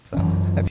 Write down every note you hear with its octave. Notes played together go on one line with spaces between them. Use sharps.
F#2 E3 C#4